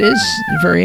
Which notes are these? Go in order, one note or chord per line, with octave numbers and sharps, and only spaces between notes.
F5
G5
A5
G5
F5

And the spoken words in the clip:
is very